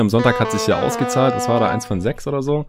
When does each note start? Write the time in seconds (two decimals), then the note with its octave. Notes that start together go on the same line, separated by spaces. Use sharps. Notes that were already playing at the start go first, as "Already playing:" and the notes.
0.19 B3
0.45 A3
0.71 C4
0.81 B3
0.92 A#3
1.01 B3